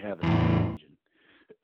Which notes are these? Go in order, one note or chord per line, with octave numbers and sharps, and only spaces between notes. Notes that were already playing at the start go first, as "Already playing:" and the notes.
E2 A2 C#3